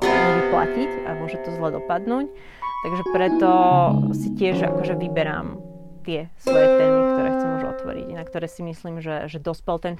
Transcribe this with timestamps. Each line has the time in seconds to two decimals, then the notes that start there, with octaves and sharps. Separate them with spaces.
0.02 C3 B3 F4
2.62 B5 C#6
3.06 F#4 G#5
3.27 B3 D#4 E4
3.71 C#3
3.87 G#3 B3 D#4
4.52 D#3 F3 F#3 C#4
6.47 C4 C5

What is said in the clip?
nevyplatiť a môže to zle dopadnúť. Takže preto si tiež akože vyberám tie svoje témy, ktoré chcem už otvoriť, na ktoré si myslím, že, že dospel ten